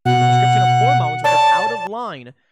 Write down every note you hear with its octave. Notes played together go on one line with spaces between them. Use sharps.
B2 F#5
C#5 D5 A5